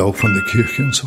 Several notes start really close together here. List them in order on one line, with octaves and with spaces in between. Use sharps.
C7 E7 F6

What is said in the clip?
auch von der Kirche und so